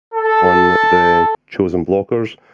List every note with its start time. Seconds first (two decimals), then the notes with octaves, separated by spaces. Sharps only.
0.14 A4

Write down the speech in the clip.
on the chosen blockers.